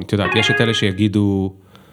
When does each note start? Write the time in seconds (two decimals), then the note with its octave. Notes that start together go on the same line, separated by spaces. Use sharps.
0.25 F#4
0.32 G#5
0.39 F5
0.46 G#4